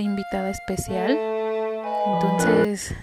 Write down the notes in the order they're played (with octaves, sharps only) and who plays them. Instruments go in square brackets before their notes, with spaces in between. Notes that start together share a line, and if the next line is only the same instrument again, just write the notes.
[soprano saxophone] F5
A3
[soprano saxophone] B4 [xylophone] D#5 G#5
[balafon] F3
[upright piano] A#1 F2 [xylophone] A#4 D5 F#6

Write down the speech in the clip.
invitada especial. Entonces,